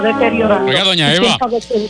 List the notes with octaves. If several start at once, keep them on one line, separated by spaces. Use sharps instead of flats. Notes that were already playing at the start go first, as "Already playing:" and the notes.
Already playing: C#4
G#2
F2
G#3
C3
G3